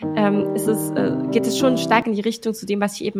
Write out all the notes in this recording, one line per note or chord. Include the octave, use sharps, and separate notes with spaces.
D#3
G3
D#3
C3
G3
E3